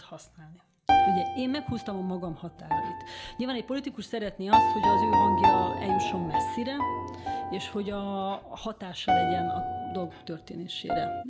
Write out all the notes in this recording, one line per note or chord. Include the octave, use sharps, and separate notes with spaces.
G5
A5
A5
A#5
A#5
A5
G#5
A5
B5
G5
F#5
F5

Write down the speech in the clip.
használni. Ugye én meghúztam a magam határait. Nyilván egy politikus szeretné azt, hogy az ő hangja eljusson messzire, és hogy a hatása legyen a dolgok történésére.